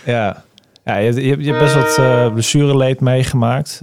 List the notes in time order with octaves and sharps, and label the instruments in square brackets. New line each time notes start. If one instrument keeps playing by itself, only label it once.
[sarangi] D#4 [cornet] A#4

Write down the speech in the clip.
ja. Ja, je, je, je hebt best wat uh, blessureleed meegemaakt.